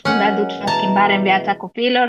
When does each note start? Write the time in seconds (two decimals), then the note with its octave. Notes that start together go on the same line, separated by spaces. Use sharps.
0.05 F#3 G#3 A#3 C#4 F#5
0.54 B2 E3 G#3
0.67 A5 A#5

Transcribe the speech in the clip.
când aducem o schimbare în viața copiilor,